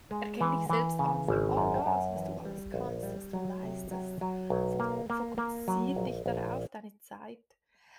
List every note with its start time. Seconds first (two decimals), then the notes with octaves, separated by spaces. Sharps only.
0.11 G#3
0.41 E3
0.70 E3
0.99 C#3
1.28 G#1
1.57 F#2
1.86 F#2
2.16 E3
2.45 G3
2.74 A#1
3.03 G3
3.33 F#3
3.63 C3
3.91 F#3
4.21 F#3
4.50 B1
4.80 A#3
5.10 A#3
5.38 A#3
5.68 F#3
5.96 A#1
6.26 A#1